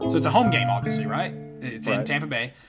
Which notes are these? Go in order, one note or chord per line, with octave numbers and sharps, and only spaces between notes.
A2 C4 E4 G#4
B2 F5
D3 A3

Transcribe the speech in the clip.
So it's a home game, obviously, right? It's in Tampa Bay.